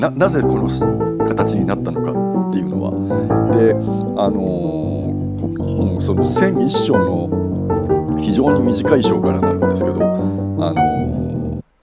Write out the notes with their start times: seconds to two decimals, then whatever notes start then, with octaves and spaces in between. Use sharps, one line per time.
0.04 C3
0.24 C2
0.42 C2 G4
0.62 C2
0.81 A1 A4
1.00 E3 A4
1.19 A1 A4
1.38 A1 A4
1.58 C2
1.77 B2
1.96 B2 A4
2.15 G3
2.34 F#3
2.53 F#3
2.72 G2
2.92 G2
3.10 A1 B4
3.30 A1 A4
3.49 A1 B4
3.68 A1 C5
3.87 G3
4.06 B3
4.25 D#2 A4
4.45 D#3
4.64 D#3
4.83 G1
5.02 G1
5.21 G1
5.41 E3
5.59 F#1
5.79 F#2
5.97 F#1
6.17 B1 G4
6.36 B1 A4
6.55 G3 G4
6.74 A2 A4
6.93 F#2 B4
7.13 D#3
7.32 F#2 A4
7.51 F#1
7.70 D#2 A4
7.89 D#3 G4
8.08 D#2
8.28 D#2
8.47 G2 B4
8.65 G2 B4
8.84 A1 B4
9.04 F#3 A4
9.23 F#2 G4
9.42 F#2 A4
9.62 F#2 B4
9.81 F#3 C5
10.00 F#3 D#5
10.19 G2
10.38 G2
10.57 D#3
10.76 D#2 F#5
10.96 E1
11.15 E1
11.34 D#2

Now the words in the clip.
ななぜこの形になったのかっていうのは。で あのこの本その1001章の 非常に短い章からなるんですけどあの